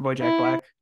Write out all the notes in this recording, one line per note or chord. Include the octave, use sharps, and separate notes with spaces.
E4